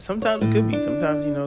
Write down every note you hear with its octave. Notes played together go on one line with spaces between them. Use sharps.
C#5
A2
D4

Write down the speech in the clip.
sometimes it could be, sometimes, you know,